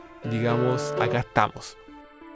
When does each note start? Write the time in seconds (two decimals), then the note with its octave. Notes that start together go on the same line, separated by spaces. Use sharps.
0.24 D3
0.49 A3 B3 D4 A4
0.96 F#3 A#3 B3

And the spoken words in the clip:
digamos, acá estamos.